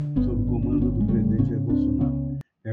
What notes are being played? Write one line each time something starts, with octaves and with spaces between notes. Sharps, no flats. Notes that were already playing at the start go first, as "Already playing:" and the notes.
Already playing: D3
G1 B3 C#4
D3
C#4
D4
G1 B3 C#4
G#3
C#3 G3 A3
C#3 B3 C#4
C#2 C4 D4
C#3 B3 C#4